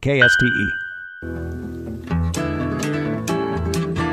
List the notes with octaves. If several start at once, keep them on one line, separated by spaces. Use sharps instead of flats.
F#6 G6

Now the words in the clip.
KSTE.